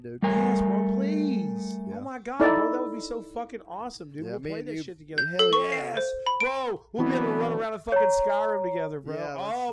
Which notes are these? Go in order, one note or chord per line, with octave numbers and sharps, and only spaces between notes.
G3 A3 A#4 G#5
D#4 E4 A4 D5
G6
A4
C#6
C7
C5
B5
D7
B2 D3 E3 F#3 B3 C4 E4
C#5 A#5